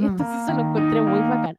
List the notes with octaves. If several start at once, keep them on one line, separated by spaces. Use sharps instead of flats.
A#3
D#3
D#4
A#3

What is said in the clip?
Ujú. Entonces eso lo encontré muy bacán.